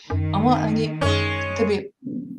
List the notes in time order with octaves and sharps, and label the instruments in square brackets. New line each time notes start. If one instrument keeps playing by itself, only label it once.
[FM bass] F#2 [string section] D#3
[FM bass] F#2 [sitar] G#3 C#4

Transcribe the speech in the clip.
Ama hani tabii